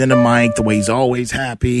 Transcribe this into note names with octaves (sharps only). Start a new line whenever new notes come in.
D5